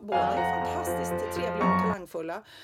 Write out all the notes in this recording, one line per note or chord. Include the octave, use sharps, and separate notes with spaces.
F2 F5 G#5
F3 F#5 A#5
F2
F3
F3
F3
F#2 A#5 C#6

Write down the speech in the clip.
Båda Ja. är fantastiskt trevliga och talangfulla.